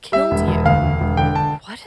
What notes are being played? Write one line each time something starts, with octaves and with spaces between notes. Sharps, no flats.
G3 E5
E1
E1
D2 F5
E1
E1
D3 G5
A5